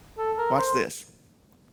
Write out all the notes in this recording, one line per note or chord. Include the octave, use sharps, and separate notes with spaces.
A4
A#4
C5